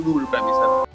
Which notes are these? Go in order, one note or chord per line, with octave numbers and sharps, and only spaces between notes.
A5
C4 C5
F4
C#4 G#4 B4 F5